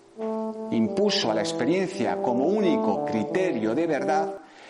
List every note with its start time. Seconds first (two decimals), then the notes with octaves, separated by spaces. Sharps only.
0.18 A3
0.53 A3
0.86 G3
1.21 E3
1.91 G3
2.59 A3
2.94 D3
3.28 E3
3.62 E3
3.97 G3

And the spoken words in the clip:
impuso a la experiencia como único criterio de verdad,